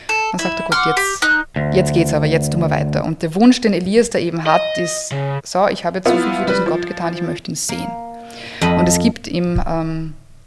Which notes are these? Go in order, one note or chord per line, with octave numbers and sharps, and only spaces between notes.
A4
E4
F#5 C6 D6 F6
G4
D#4 F#6
D2
D#5
C#3
F3 B3 E4 F4
G3 B4
F3
A#3
F2 A4 D#5 B5